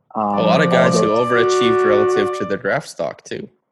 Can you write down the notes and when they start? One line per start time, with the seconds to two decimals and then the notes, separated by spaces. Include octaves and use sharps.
0.34 F3 D5
1.32 F#4